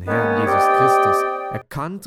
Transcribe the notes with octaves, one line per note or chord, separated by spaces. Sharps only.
D#3 A#3 B3 C#4 D#4
C4 G4 D5 D#5 G5